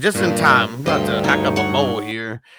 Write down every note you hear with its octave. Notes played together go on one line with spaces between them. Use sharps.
G2 A#2
D2 G2 D#5 G5 C6
D#4 C#5
C#5 F#5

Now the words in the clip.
Just in time. I'm about to pack up a bowl here.